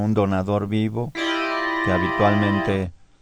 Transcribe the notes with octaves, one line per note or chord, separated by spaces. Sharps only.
E4 F4 G4 D5 D#5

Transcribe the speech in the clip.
un donador vivo que habitualmente